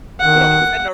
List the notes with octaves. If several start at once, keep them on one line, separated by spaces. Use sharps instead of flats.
D#3 F#5